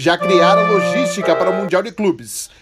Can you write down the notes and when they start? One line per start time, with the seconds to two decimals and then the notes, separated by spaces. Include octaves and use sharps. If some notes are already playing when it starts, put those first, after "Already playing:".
0.21 F3 D5
1.22 G4 G#4 A#4 C5 E5